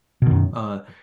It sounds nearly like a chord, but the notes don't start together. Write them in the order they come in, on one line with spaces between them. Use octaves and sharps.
B2 D#3 F#2